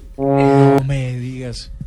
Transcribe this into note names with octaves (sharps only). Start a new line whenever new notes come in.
C#3